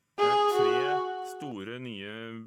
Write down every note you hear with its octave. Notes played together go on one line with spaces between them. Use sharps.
G#4
F#4